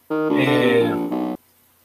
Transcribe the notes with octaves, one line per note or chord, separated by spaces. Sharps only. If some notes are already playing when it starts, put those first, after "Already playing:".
D#3
D2
D3
C3
A#1
B1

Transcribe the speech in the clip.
É...